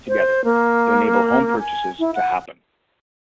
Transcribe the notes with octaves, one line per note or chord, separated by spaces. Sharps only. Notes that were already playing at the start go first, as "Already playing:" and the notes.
C5
A#3
G#5
E4
F#5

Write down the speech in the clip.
together to enable home purchases to happen.